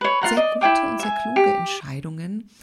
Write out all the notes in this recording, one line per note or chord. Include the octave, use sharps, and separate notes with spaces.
B4 C#5
F4 F5 F#5 A#5
D5 D#5
E4 C#5 G5 D6
E5 G#5
G4